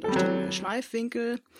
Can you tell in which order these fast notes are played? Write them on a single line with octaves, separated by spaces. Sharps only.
A4 G3 C4 F#3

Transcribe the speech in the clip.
Durch den Schleifwinkel.